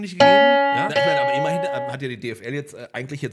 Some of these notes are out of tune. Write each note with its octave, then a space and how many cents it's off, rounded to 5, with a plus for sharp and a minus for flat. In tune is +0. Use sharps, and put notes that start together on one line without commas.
C#4 +15
C#4 +15